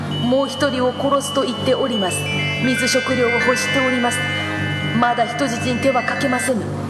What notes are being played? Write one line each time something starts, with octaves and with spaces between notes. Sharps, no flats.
F#7
G7
F#7
F#7
E7
D7
C7
G6
F#6
G6
B6
C7
A6
E7
F#7
E7
F#7
F#7
F#7
E7
C7
B6
A6
G6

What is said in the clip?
もう一人を殺すと言っております。水食料を欲しております。まだ人質に手はかけませぬ。